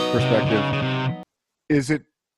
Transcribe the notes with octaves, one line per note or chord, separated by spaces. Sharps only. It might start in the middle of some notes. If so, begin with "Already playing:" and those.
Already playing: F#3 B3 D#4
C3
D3
C#3
C#3
C3